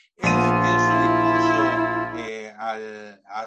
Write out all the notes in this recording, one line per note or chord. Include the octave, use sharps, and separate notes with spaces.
A#1 B3 F4 D#7
E4